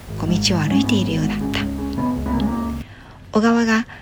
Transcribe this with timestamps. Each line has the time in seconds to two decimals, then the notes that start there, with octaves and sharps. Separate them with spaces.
0.09 G#1
0.27 G#2
0.46 G#2
0.65 G#2
0.71 C#4
0.84 G#2 B3
1.02 G#1
1.21 G#2
1.41 C#3
1.60 C#2
1.78 C#3
1.97 C#3 B3
2.16 C#2
2.26 B3
2.33 C#3 A#3
2.40 G#3
2.47 A#3
2.54 C#2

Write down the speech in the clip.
小道を歩いているようだった。小川が